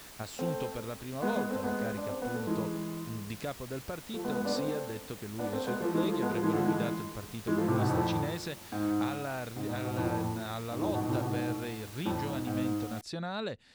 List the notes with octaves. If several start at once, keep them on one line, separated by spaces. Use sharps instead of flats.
A3 C4
G#3 B3
G#3 B3
A3 C4
G#3 B3
D4
C4
B3
A3
E3 G#3
F3 A3
G#3 B3
G#3 B3
B3 D4
A3 C4
B3 D4
A3 C4
G#3 B3
F3 A3
E3 G#3
F3 A3
G#3 B3
F3 A3
E3 G#3
D3 F3
E3 G#3
E3 G#3
F3 A3
A2 C3
G#2 B2
F2 A2
G#2
G#2
G#2
G#2 B2
F2 A2
G#2
F2 A2
G#2 B2
A2 C3
G#2 B2
F2 A2
G#2
G#2